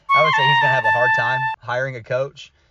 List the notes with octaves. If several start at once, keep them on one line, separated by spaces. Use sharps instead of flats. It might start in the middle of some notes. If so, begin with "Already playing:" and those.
C#6
C6
A5
A#5
A5
A5